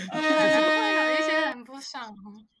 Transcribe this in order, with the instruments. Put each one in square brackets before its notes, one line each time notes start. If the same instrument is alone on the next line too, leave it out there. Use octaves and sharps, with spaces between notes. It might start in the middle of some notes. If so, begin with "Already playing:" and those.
[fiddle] D#4 D#5